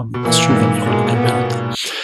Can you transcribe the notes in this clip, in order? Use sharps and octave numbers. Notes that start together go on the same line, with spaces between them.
B2
A#2 E3
G#2
A#2
B2 G#3
A#2
B3
B2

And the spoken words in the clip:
אז שוב אני יכול לקבל אותה.